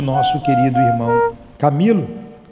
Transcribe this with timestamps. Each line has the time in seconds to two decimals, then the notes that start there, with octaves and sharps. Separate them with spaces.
0.14 F#5
0.44 F5
0.75 F5
1.06 A#4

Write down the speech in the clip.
nosso querido irmão Camilo